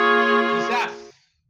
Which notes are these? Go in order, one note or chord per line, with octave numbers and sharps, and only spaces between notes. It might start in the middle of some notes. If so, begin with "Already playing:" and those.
Already playing: A#3 F4 G#4 C#5